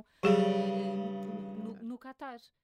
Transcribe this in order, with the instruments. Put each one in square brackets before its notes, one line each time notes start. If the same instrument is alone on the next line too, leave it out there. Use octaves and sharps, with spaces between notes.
[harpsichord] G2 C#3 [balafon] F#3 G#4